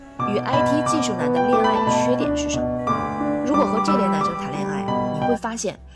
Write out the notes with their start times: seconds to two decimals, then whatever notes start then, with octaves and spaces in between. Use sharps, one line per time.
0.19 B2 D6
0.53 B2 B5
0.86 B2 D6
1.20 B3
1.36 G5
1.53 A3 D6
1.64 B5
1.75 A5
1.87 B2 B5
2.20 D4
2.53 B2
2.87 D2 D6
3.20 D4
3.54 G3 D6
3.77 D6
3.87 G3 E6
4.21 G3 D6
4.55 G3
4.88 B2 B5
5.21 B2 G5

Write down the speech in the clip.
与 IT 技术男的恋爱缺点是什么？如果和这类男生谈恋爱啊，你会发现